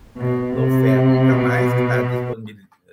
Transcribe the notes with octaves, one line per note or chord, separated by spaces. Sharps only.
B2
C3
B2